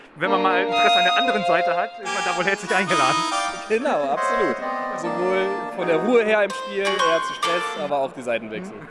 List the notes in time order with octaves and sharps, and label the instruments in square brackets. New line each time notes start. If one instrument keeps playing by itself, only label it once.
[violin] A#3 D4
F5 D#6
C5 F5
[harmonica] A#3 G4 G#5
G#3
F4 F#4 B5
D#4 E4 D#6
D5 F5 G5
[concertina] A4 C#5
C5 C#5 D#5 E5 F#5 C6
B3 C4 D5 D#5
A#3 D4 A5
D#4 F#4 G#4
[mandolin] C5
F#4 G#4 D5
C6 C#6 F#6 G6
A#3 D4 A4 D6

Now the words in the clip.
Wenn man mal Interesse an der anderen Seite hat, ist man da wohl herzlich eingeladen. Genau, absolut. Sowohl von der Ruhe her im Spiel, eher zu Stress, aber auch die Seitenwechsel.